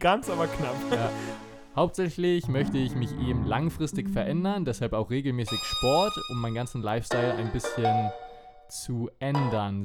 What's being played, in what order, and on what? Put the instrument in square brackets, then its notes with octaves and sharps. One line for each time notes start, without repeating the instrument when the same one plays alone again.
[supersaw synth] A2 C#4
[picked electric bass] A#2
F#3 G#3 C#4
G#1
D3
D#2 C3
[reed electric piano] G3
[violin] D#6
[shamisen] F4 F#4 D#5
G4
A#4 D5
F#5
B3 E5 B5